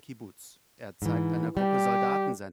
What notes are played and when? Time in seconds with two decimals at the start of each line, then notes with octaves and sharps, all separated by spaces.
1.02 G#2 E3
1.57 G3 G4